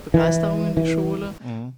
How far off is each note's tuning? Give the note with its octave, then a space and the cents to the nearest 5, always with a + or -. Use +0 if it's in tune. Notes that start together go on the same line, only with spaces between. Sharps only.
E3 -5
E3 -20